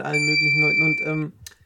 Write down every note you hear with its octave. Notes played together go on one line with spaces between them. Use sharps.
D7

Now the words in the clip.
allen möglichen Leuten und ähm,